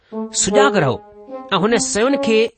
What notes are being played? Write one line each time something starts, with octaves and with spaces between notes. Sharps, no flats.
A3
G#3
C4
C4
C#4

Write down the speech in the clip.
सुजाग रहो ऐं हुन सयुनि खे